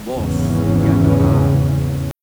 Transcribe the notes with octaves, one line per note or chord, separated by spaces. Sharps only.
G#1 E2 C#3 E3 C#4